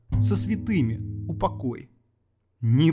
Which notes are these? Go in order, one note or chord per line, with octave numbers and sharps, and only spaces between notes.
E2 G#2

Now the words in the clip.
со святыми упокой. Не